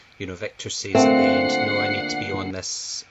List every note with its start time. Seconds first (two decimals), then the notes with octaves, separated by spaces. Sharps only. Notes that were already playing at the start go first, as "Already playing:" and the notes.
0.95 A#2 D3 A3 C4 F#5 C7